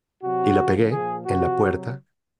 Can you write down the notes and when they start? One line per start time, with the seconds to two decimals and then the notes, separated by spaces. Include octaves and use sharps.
0.23 C3 F#3 F#4
0.58 C#3 F3
0.92 A#2 F3 G#4
1.26 C3 F3 F#4
1.61 C3 F#3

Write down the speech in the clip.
y la pegué en la puerta